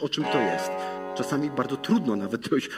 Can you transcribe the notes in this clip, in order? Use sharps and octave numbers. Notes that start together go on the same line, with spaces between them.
F#2 G#3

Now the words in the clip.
o czym to jest. Czasami bardzo trudno nawet dojść,